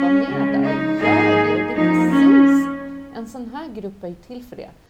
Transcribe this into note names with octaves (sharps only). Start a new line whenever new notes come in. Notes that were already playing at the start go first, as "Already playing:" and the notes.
Already playing: C#4
C#3 G#3
D#4
G#2 F3 A#3 D#4 G#4
F2 F3 A#3 D#4
C#4